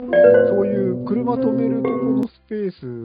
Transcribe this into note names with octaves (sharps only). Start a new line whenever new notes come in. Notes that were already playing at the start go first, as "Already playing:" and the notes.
Already playing: B3
F4 D5
A2 B4
C5
B3
D4
B2
G3
B2
C3
C4
C3
G3
B3 G4
C3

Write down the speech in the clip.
そういう車止めるとこのスペース